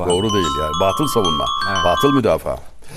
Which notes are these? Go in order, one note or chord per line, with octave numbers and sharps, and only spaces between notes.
F#7
C6
E6
D6
C#6
G7
C#6
D6
G6
C6
D6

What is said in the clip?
varmaz. Doğru değil yani. Batıl savunma. Evet. Batıl müdafaa.